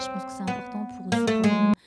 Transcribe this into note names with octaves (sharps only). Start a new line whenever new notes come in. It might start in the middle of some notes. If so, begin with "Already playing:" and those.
Already playing: C4
B3
A#3
A3
G#3